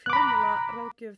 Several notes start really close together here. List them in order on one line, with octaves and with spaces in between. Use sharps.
F#6 D6 B5 A#5